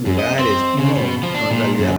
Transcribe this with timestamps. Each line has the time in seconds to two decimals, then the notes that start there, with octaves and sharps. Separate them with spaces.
0.06 F#2
0.19 D#5
0.39 C4
0.79 C#3
0.97 B2
1.23 F3
1.34 D4
1.51 A#2
1.79 F#2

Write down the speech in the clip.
lugares. No, en realidad